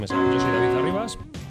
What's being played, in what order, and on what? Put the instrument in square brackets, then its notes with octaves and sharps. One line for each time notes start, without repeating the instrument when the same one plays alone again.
[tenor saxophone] B2 [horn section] F#3 [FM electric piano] C#4 G#6 [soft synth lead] C6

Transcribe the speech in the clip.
mesa. Yo soy David Arribas.